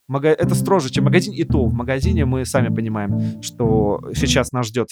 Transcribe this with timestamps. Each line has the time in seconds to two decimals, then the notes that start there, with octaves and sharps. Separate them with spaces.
0.43 C3 G3 C4
0.96 C3 G3 C4
1.50 E2 B2 A3
2.03 E2 B2 A3
2.56 A2 E3 A3 D4
3.09 A2 E3 A3 D4
3.63 D2 C3 E3 B3
4.16 D2 C3 E3 B3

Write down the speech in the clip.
Мага... Это строже, чем магазин, и то в магазине мы сами понимаем, что сейчас нас ждет